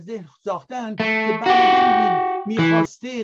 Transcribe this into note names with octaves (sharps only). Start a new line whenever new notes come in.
A3
F#4 G4
E3